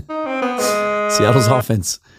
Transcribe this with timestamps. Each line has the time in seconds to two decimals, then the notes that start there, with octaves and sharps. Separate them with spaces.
0.09 D#4
0.26 C4
0.42 B3
0.58 G#3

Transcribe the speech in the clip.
Seattle's offense